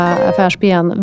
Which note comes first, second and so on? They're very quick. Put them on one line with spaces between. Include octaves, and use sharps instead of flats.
A5 A#5 C#5 C5 D#5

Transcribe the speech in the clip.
affärsben.